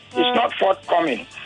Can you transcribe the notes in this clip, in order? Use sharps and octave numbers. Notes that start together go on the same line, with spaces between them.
B3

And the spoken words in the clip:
is not forthcoming.